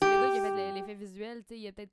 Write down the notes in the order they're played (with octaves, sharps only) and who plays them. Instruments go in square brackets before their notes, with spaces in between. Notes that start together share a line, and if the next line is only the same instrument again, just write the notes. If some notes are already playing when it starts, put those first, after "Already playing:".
[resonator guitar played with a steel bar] G4